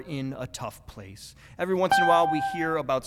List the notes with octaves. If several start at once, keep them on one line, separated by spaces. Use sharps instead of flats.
G5